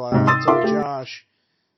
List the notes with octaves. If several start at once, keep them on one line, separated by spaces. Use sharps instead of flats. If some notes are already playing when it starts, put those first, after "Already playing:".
G#2 C3
C6 D#6 E6 A6
F4 A#4 E5 C6 D6
A3 G4